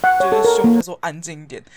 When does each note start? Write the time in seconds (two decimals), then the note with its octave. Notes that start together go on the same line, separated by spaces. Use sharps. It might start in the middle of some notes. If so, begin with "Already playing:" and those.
0.04 F#5
0.20 C#5
0.32 A4
0.45 A#4
0.64 A#3